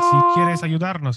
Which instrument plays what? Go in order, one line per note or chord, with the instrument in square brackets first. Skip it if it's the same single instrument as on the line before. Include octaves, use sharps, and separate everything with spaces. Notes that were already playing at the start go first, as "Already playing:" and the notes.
Already playing: [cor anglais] F4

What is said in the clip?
si quieres ayudarnos,